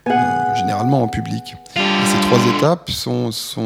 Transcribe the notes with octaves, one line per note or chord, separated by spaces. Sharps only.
B3 G#4 F#5 G#5
D3 G3 F4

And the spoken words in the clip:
généralement en public. Et ces trois étapes sont,